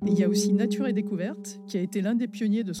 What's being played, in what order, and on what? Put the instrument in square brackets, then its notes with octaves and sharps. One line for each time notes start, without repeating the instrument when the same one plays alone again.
[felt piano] G3 G#3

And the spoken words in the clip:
Il y a aussi Nature et Découverte, qui a été l'un des pionniers de ce